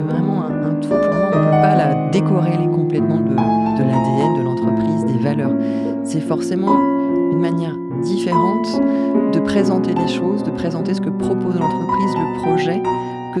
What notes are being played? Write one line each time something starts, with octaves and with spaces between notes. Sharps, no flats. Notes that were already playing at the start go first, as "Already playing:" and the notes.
Already playing: D#3 G#3
B3
D4
G#3 D5
D5
D#3 D#5
F#5
C4
D#3
F3
A2
A3 G#5
A5
C4
A#5
F3 A#5
A2
A#3
C#4
A#3
F3
C#4 B5
F3
F3
A#2
A3 B5
C#4
G#3
B2
C4 A5
B2
G3
B2
C4 A#5
B5
B2
A5
F#3 G5
B2 A#5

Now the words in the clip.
vraiment un, tout. Pour moi, on ne peut pas la décorréler complètement de, de l'ADN de l'entreprise, des valeurs. C'est forcément une manière différente de présenter les choses, de présenter ce que propose l'entreprise, le projet, que